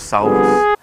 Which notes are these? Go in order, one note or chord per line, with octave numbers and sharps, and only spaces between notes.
F2 D3 G3 B3 G#4